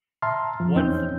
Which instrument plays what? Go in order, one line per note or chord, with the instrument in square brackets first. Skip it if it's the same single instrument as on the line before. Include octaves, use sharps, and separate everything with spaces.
[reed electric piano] E5 A5 A#5 C6 F6
F2 F3
E2 C4 C#4 D#4 G6